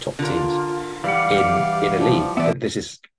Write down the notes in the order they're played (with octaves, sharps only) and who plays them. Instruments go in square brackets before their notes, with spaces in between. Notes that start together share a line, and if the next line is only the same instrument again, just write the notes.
[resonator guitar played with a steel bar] D3 A#4 [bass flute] F4
[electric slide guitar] E3 G3 F#5 [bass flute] G4 [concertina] D5 F5
[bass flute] F3 [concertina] G4
[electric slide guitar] E3 B3 [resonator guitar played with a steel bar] D5 E5